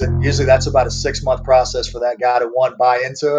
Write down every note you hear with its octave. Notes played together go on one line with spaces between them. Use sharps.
F1 F4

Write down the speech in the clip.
That usually that's about a six month process for that guy to one buy into